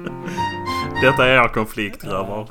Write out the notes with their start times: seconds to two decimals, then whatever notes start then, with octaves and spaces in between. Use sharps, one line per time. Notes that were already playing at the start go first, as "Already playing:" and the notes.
Already playing: F3
0.08 C3
0.23 F3
0.37 G2 A#5
0.52 F3
0.67 F2 C6
0.81 D3
0.96 G2 A#5
1.11 D3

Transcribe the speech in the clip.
Detta är er konflikt grabbar.